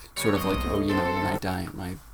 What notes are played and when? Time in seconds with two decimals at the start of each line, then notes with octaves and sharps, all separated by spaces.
0.17 C#3 G3 C#5
0.38 F#2 F#3 C4 C#5 D#5
0.52 B1 C#3 A#3 B3
0.66 C#2 A3 D#4
0.89 F2 B3 C4 F#4 A4 A#4 C5
1.22 A2 D#3 G3